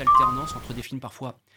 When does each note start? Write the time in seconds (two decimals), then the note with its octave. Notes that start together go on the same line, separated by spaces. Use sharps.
0.07 D6
0.15 C6
0.23 D#6